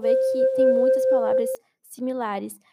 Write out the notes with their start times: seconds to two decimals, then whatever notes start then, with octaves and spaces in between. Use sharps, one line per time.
0.03 C5